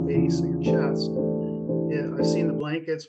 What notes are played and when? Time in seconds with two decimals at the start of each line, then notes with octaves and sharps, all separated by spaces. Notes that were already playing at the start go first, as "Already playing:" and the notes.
Already playing: E2 C#3 F3
0.14 E2 C#3 F3
0.65 E3 A3 D4 G4 C5
1.16 E3 A3 D4 G4 C5
1.67 E3 A3 D4 G4 C5
2.19 E3 A3 D4 G4 C5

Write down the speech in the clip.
face or your chest. Yeah, I've seen the blankets